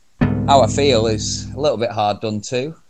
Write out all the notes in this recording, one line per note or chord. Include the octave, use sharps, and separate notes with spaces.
C2 G#2 D3 B3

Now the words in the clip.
how I feel is a little bit hard done too.